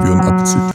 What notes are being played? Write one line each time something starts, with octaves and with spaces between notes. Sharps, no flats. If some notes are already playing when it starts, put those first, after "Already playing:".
Already playing: F#3
F#3